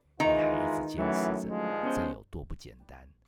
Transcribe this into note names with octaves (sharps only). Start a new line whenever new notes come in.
D#3 E3 G#3 D#4 F4 A#5
F#2 A2 E3 F#3 A3 C#4
G2 F3 G#3
B3 C#4 C5